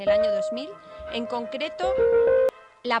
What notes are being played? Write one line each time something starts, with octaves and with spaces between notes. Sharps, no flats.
D#5
C5
A#4
A#4
C5